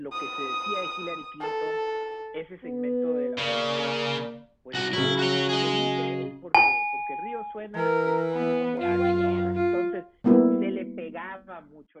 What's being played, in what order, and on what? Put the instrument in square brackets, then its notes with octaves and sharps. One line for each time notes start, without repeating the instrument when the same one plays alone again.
[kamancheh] D#6
A4
[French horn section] B3
[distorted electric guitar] C#3 [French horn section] A#3 D5
[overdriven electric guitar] C2 F#4
[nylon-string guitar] C#3 F#3 [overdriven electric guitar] E4
[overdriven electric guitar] F#4 C#5
G#4 D#5
[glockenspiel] G#5
[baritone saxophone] E3 [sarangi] A#4
[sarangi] B3
[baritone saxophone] F#2 [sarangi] F4
[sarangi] F4
[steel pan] G3 A#3 B3 E4